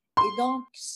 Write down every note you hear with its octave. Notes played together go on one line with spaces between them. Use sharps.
C6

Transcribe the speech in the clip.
et donc,